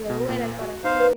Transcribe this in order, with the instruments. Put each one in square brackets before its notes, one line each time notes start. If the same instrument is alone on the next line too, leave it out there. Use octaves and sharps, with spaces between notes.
[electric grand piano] B2
A#2
F#4
[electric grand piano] D#4 [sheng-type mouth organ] C5 F5
[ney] B4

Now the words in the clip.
le duela el corazón,